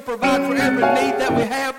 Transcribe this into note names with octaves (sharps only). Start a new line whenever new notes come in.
F#3 C#4 C#5 F6 C#7 D#7
C3 G#3 F#5 F#6 A6 C#7
F#4 C#5 F5 G#5 A5
G4 G#4
A#1 C#3 A#3 E4 G5